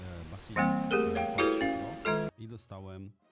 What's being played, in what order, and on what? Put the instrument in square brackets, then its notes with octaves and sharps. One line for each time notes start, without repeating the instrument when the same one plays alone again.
[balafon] E3 G3 A#3 C4
A3 G4 G#4 A#4
C#5 F5 G5
E4 F#4 G4 A4 B4 C#5
C#4 F5
D#3 G#3 F4 A4